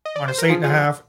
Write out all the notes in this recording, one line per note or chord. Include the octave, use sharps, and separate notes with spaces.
D#5
D5
C5
A#4
F3 F4 G#4
F4 G#4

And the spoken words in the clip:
minus eight and a half,